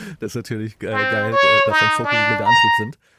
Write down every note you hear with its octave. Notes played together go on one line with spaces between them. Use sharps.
C4
C#5
D#4
D4
A#5